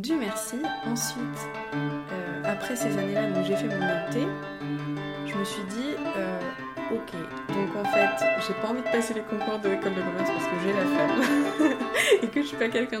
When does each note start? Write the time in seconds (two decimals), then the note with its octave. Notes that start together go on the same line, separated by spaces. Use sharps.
0.10 A3
0.27 A3 E5
0.46 A3
0.64 A3 G5
0.83 D3
1.00 A3
1.18 D3
1.36 A3
1.54 A3
1.72 D3
1.90 D3
2.09 A3
2.26 D3
2.44 G3 E5
2.62 G3 G5
2.80 D3 E5
2.98 D3 D5
3.16 D3 E5
3.34 D3 E5
3.52 D3 E5
3.70 D3 D5
3.81 G5
3.88 G3 E5
4.07 D3
4.24 G3
4.42 G3
4.60 D3
4.79 D3
4.97 G3
5.14 D3
5.32 A3
5.50 C3
5.68 C3
5.87 A3
5.97 D4
6.05 E3 E4
6.23 A3
6.41 C3 C4
6.58 C3
6.77 C3 E4
6.95 C3
7.12 C3
7.31 C3
7.49 E3 A4
7.67 C3
7.84 C3 G5
7.93 E5
8.01 C3 G5
8.21 C3 E5
8.38 A3
8.57 C3
8.75 A3
8.86 E5
8.93 A3 G5
9.11 C3
9.29 A3
9.41 G5
9.47 A3
9.65 A3 E4
9.82 A3 G4
9.93 G4
10.00 C3 E4
10.18 C3 E4
10.28 G4
10.36 C3 E4
10.54 A3
10.68 C3 C4
10.81 D4
10.91 A3 E4
11.08 C3 G4
11.27 A3 D4
11.45 A3 G4
11.62 C3 A4
11.80 A3 G4
11.98 C3
12.17 A3
12.35 C3
12.52 C3 A4
12.71 C3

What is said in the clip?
Dieu merci. Ensuite, euh, après ces années-là, donc j'ai fait mon IUT. Je me suis dit, euh, ok, donc en fait, j'ai pas envie de passer les concours de l'école de commerce parce que j'ai la flemme et que je suis pas quelqu'un